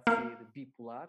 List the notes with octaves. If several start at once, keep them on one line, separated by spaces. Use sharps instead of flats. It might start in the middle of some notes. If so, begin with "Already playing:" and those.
A#3